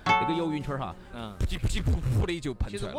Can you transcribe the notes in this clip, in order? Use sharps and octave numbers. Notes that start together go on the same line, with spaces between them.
F#3 A4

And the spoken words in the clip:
那个游泳圈儿哈，嗯。噗叽噗叽噗噗的就喷其实出来了。